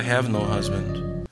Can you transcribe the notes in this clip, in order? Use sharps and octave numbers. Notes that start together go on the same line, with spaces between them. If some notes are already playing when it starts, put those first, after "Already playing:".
Already playing: A#2 G3 C4
G1 F#2 C#3 F3 D#5
D5
C#5
D5
G1 F#2 C#3 F3 D#5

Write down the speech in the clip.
have no husband.